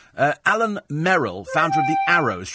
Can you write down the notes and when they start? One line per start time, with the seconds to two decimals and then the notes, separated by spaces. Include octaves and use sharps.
1.47 C5
1.57 D#5
1.67 G5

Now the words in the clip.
Uh, Alan Merrill, founder of the Arrows.